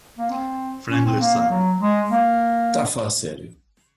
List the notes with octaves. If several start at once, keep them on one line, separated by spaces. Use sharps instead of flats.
A#3
C4
C#4
C4
A#3
A#3
F#3
G#3
A#3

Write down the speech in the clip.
Frango assado. Está a falar sério.